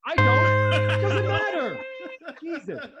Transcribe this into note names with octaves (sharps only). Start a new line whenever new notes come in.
G#2 C5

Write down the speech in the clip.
I don't. It Doesn't matter. Jesus.